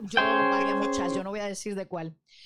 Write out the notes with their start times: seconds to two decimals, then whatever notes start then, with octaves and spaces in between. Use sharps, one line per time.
0.17 C#4 G#4 C5 G5